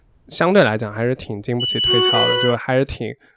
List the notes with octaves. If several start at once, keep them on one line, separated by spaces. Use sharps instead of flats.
F#7
F#4
B4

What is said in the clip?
相对来讲还是挺经不起推敲的，就还是挺